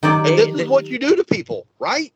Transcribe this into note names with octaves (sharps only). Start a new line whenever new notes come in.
D#3 F#3 G4 D5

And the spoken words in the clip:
And this is what you do to people, right?